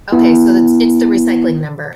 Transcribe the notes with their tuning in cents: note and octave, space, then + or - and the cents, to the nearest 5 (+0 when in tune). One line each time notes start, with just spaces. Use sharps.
B3 -10 E4 +10